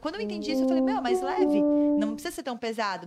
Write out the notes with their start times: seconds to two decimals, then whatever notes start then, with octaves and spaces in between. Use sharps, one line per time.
0.18 G#3
0.48 C4
1.08 F#4
1.40 D4